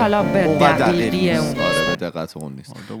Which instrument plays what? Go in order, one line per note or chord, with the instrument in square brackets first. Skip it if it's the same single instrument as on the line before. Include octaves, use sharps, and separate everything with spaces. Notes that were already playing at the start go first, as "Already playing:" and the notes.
Already playing: [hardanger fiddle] D5
[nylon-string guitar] D3 F3 A3 C#4
G2
F3 C#4
F2
D3 F3 A#3 E4
[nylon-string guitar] D3 [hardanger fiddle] C#5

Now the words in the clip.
حالا به اونقدر دقیق دقیقی نیست. اون آره نیست. به دقت اون نیست.